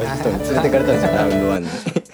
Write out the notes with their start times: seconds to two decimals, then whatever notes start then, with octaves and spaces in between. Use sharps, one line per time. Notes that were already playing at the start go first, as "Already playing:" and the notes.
Already playing: D2 E5
0.13 D3
0.40 D2 D5
0.53 E5
0.66 D3 C5
0.79 B4
0.92 D2 D5
1.05 E5
1.19 D3 E5
1.32 E5